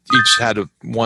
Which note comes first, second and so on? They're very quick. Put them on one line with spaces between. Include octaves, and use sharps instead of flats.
D#6 G6 A6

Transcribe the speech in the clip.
each had a, one